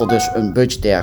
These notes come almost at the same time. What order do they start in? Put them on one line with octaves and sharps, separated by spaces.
D#6 C6 F#5